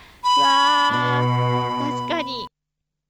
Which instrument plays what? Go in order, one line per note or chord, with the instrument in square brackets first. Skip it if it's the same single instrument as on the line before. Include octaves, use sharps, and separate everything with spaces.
[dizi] B5
[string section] B2 [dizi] B5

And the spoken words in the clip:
わー、確かに。